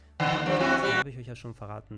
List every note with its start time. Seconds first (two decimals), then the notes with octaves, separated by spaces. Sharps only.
0.20 D3
0.46 G2 F3
0.60 C4 E4 F#4
0.83 G3 F#4